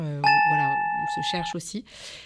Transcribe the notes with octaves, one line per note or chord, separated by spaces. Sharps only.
G#5 A5 A6 E7